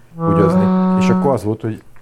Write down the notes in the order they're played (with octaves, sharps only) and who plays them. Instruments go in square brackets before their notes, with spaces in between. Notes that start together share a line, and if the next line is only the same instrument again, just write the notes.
[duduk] E3
F#3